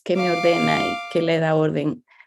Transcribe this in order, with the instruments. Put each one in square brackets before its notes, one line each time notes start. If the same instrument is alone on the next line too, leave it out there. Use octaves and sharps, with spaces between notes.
[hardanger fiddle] F5 D6